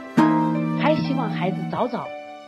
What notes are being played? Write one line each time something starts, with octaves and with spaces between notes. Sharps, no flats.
E3 A#3 D#4 G#5 C6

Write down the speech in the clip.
还希望孩子早早